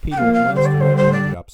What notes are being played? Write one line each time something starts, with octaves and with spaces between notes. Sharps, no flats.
G5
F3 A#3 F5
F5
D3 G3
C5
D5
C5
C5
D5